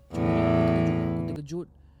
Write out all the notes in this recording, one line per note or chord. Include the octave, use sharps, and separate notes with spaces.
E2 A2 E3